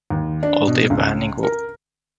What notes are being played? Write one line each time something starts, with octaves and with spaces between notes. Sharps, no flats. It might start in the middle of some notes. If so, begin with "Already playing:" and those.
D#2
D4
B2
C#2
A#4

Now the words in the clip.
oltiin vähän niin kuin